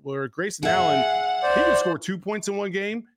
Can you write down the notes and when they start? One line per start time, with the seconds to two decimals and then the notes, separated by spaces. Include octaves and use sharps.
0.63 G#4 E5 F#5
1.43 C5 D5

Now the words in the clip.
Where grayson allen he could score two points in one game.